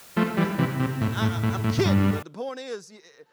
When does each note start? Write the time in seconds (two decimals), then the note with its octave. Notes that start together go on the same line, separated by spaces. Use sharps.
0.17 F3 A3
0.37 E3 G3
0.58 C3 E3
0.80 C3
1.01 A2
1.22 A2
1.43 A2
1.64 A2
1.85 G2